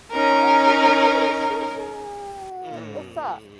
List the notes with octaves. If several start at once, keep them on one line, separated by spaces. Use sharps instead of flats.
C#4 D#4 A#4